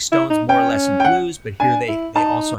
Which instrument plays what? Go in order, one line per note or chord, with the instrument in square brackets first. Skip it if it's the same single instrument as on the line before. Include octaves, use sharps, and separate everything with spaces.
[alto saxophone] E4
D#4
[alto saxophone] C#4 [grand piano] G5
[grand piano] G5
F#5
[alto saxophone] D4 [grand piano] G#5
[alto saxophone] E4
[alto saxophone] D#4 [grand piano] A5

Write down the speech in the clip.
Stones more or less in blues, but here they they also